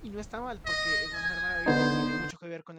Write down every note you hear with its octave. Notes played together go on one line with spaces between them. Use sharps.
D#5
G#5
D3 B3 D#4 C5